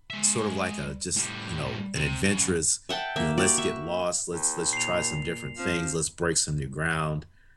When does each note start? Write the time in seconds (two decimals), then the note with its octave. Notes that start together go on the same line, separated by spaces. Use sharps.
0.10 G#3 E5
1.16 A2 G3
1.94 C3
2.22 F#2 A2
2.89 E5 F#5 G5 A5
3.16 A#3 E5
3.38 F#4 G4 D5
3.58 E5 C#6
4.31 D#2
4.73 A#2 C7 F7
5.57 F3 C4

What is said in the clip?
sort of like a just, you know, an adventurous, you know, let's get lost, let's let's try some different things, let's break some new ground.